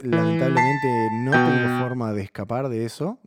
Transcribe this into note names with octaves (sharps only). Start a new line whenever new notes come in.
E3
A5 B6 C7
B2 G5 G6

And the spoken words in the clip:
Lamentablemente no tengo forma de escapar de eso.